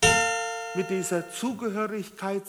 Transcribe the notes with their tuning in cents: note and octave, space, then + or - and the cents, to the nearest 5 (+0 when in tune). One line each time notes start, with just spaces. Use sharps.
A4 +45 F5 +0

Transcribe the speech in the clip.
mit dieser Zugehörigkeit